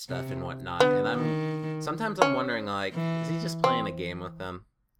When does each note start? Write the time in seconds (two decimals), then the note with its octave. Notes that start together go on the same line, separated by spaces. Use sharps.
0.09 C3
0.80 D3 B3
1.15 D#3
2.22 C#4
2.93 E3
3.64 C4